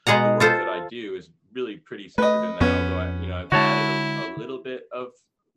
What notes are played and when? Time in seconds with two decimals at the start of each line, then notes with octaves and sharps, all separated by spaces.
0.07 B2 G#3 G#4 F#5 A#5
0.40 F4 A4 C5
2.18 A3 B4 D#5
2.60 F2 B3 C#4
3.52 D3 G#3 E4 F#4 C#5 A5